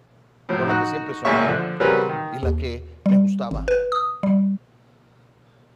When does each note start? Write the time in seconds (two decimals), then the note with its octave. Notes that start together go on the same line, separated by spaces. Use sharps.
0.49 A2 F3 F#3
0.67 D#4 F#4 F#6
1.25 G#1 F#2 A#2 C#3 E5 C#6
1.47 D3 F3 F#6
1.80 C#3 F#3 G3 C4 A#4 B4
2.09 D#3
2.43 D#2
3.06 G3
3.51 G#1
3.68 B4
3.92 D#6
4.23 G3